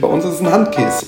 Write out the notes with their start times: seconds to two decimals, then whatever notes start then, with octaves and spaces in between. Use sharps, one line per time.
0.11 D4
0.44 D4
0.76 F#4 B4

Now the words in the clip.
Bei uns ist es ein Handkäse.